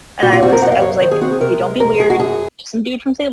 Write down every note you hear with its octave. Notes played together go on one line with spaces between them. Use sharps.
A#2 F#4
F4
C4 F#4
A#4
F#2 F#5
D#5
F5
F#3 C#5
D#3 C5
G#4
C4 F#4
G#4
C3 A#4
G#3
F2 A#4
G#3 G#4
F#4
F#2 G#4